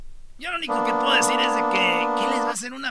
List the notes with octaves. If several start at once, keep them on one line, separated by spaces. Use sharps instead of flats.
A#3 B3 D4